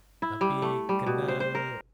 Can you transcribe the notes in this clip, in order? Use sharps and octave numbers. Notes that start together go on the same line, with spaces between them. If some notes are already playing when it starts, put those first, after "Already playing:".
E4
G3
A3
G3
B2
C5
C5
A#4